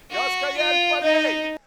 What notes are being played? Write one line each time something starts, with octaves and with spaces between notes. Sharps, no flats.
F#4
F4
D#4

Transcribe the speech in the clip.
Jag ska hjälpa dig.